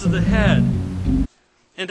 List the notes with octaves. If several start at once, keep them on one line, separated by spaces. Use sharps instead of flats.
A1 G#2 E3 F3
A#1 D#2 G3
C3 F#3 A#3
F#2
F#1 C#2 F#2 C4